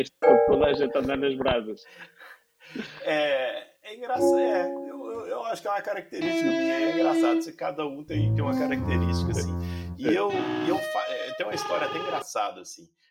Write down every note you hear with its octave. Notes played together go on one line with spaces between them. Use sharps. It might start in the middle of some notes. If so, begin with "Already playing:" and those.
A#4 B4 D5 G5 G#5
C#4 F4
E4
A1
C4
F2
F2
D#4 F#4
D#5
G4 G#4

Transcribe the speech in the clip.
É para toda a gente andar nas brasas. É, é engraçado, é, eu, eu, eu, acho que é uma característica minha, é engraçado, se cada um tem, tem uma característica, assim, e é. eu, e eu é, tem uma história até engraçada, assim,